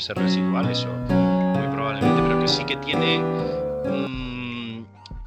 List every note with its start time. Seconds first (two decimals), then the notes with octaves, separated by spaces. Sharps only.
0.16 F#3 C#4
0.63 B2
1.09 F#3 C#4
1.54 C#3
2.01 E3 B3 D4 G4
2.47 C#3
2.93 E3 B3 D4 G4
3.39 D2
3.84 D3 G3 C#4